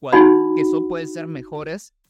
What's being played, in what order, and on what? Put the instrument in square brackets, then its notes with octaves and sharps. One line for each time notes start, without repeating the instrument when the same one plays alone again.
[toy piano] D4 D#4 F#4 F#5 B5